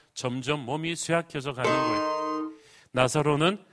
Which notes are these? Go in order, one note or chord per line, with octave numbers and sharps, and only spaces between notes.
D#3 D#4 A4 C6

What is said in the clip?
점점 몸이 쇠약해져 가는 거예요. 나사로는